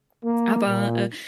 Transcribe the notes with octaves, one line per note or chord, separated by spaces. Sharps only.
A#3
A#2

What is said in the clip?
Aber äh,